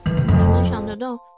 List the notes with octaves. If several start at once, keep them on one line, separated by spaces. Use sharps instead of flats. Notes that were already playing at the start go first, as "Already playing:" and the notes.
E3
C3
F2